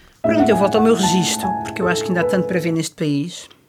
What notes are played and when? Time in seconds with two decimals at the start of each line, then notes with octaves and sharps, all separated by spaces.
0.24 A2 G#3 D#4 E5
0.39 F#5
0.52 G#5
0.77 F#5
1.03 A5
1.43 G#5
1.82 A4
2.21 B4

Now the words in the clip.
Pronto, eu volto ao meu registro, porque eu acho que ainda há tanto para ver neste país,